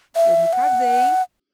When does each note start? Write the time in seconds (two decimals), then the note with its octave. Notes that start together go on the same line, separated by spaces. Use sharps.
0.16 E5
0.53 F#5